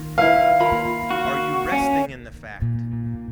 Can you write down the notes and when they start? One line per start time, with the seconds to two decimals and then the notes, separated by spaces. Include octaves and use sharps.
0.18 E4 B4 F5
0.60 F4 A#4 B5
1.11 F#4
1.72 C#4